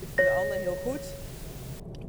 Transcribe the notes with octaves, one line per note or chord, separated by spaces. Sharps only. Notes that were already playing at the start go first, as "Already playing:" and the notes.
C#5 A#6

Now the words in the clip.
het voor de ander heel goed. Ik